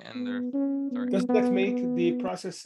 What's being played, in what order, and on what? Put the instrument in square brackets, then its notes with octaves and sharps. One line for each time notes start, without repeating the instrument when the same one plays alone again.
[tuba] B3
C#4
B3
B3
B3